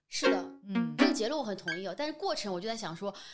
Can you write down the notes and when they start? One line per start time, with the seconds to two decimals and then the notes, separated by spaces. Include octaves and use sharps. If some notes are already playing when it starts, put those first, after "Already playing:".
0.23 C#4 F#4 A#4 C5 C#5
0.75 A#3
0.99 B3 C#4 D#4 D5 E5 G5
1.68 G6 G#6 C#7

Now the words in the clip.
是的，嗯，这个结论我很同意哦，但是过程我就在想说，